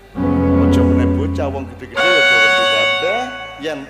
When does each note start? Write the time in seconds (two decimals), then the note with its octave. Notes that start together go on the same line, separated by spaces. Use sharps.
0.16 F1 F2 F#3 G#3 B3 C#4
1.95 C#5 F#5